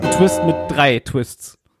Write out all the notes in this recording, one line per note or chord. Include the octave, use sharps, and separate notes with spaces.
F2 D#4 F#4 C5 A5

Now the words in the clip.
einen Twist mit drei Twists.